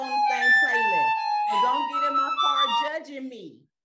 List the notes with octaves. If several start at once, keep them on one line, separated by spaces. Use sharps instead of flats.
G#5
G5
A6
A5
G#5
B5
A#5
E6
E6
D6
D6
A#5